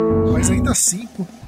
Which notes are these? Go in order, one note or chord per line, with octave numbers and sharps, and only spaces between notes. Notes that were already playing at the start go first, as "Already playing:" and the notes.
Already playing: E3 A3 C#6
F#1
B1
B1